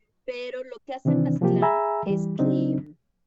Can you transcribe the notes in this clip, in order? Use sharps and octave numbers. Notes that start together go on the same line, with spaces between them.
C3 D#3 E3 C4 D4
C3 F3 F#3 A#3 F4 G4
G#4 E5 G#5 A#5 B5 E6
E3 G3
C#3 F#3 C4 D4 D#4